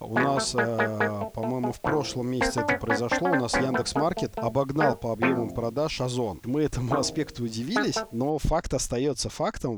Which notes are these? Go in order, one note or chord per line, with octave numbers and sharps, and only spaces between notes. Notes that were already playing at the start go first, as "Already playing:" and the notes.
E2 B2 G#3
A3
G#3 A#3
G#3 A#3
G#3 A#3
A3
A3
G#3
A#1 A2 F3 A3
A#3 C4
D4
B3 C#4
B3 C#4
C4 D4
C#4
C4 D4
A1 G#2 F3 B3 C#4
A3 B3
G#3 A#3
A3
A3
G#3 A#3
F2 C3 F3 A3
E2 C3 D#3
G#3
A3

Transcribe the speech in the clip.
У нас, э, по-моему, в прошлом месяце это произошло. У нас Яндекс Маркет обогнал по объемам продаж Озон. Мы этому аспекту удивились, но факт остается фактом.